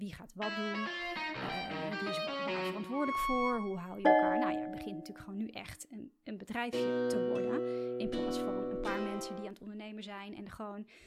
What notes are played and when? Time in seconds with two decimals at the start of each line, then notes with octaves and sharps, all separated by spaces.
0.43 E4
0.75 C#5
0.87 F4
1.17 D#4
1.35 C2
1.50 G5
1.71 D#3
1.92 G4
2.06 D#5
2.29 C#4
2.49 F#3
2.94 C#6
4.05 D#4 C#5 D#5 F#5
6.73 B2 D#4
7.35 E5
8.12 B3 D4 E4 F#4
8.85 E4 G4 C5 D#5